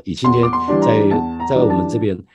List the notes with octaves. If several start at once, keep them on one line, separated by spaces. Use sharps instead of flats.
E2 C6
D6
C6
E3 G3 D4
A#5
E2 A5
A#5
E3 G3 D4
A5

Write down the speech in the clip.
以今天在在我们这边，